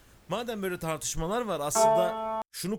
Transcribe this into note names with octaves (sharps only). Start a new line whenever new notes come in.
A3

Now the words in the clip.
Madem böyle tartışmalar var aslında şunu